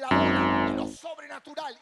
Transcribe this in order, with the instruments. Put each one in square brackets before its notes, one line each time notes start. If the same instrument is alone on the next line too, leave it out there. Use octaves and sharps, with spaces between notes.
[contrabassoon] G#1 [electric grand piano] F#2